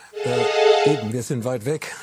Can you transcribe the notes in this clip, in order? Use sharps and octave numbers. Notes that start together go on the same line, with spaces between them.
G#4 A4 D#5 F5 F#5 A5